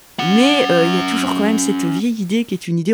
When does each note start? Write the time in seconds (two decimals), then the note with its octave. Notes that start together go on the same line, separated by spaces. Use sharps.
0.19 C#4 F#5